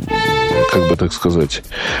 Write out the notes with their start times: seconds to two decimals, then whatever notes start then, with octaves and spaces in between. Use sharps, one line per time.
0.11 A4
0.55 C5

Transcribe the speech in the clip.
как бы так сказать,